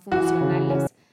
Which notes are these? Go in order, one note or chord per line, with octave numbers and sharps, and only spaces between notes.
E3 F#4
C#3
C#4